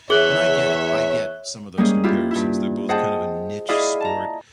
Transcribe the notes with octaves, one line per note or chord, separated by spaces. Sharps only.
E2 G#4 C#5 E5 F#6 F#7 G7
G3 G#3 A#3 C#4 G#4
E4 F4 G4
G2 E4
G#4 C5 D#5 F#5 G5 A5
E4 G#4 D5 D#5 F5 B5
A5 A#5